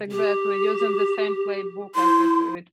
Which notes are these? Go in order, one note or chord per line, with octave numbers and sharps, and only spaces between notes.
G4
E4 C6